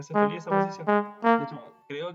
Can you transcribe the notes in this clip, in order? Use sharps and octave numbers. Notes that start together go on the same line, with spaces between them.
G#3
G3
G#3
A#3